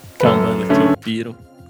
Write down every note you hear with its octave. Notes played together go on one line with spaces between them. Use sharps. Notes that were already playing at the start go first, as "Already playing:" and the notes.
B4
F#2 A4
D3 A3 C#4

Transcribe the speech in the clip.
que é uma banda que eu piro.